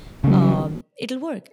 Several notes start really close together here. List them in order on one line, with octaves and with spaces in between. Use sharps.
C#3 A3 F#3 G3